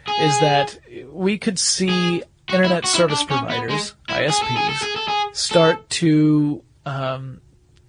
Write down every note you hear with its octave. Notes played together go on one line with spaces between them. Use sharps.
G#4
G#4
F#4
E4
F#4
E4
D4
C#4
B3
G#3
E4
G#4
A4
G#4
A4
G#4
A4
G#4
A4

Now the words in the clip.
is that we could see internet service providers, ISPs, start to um,